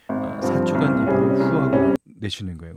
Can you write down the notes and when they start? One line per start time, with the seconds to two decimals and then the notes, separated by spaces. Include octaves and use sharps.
0.09 G#1
0.42 G2 F3 C4
0.75 C2
1.07 C3 G3 C#4 G#4
1.40 C2
1.73 C3 G3 C#4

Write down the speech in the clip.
4초간 어, 입으로 후하고 내쉬는 거예요.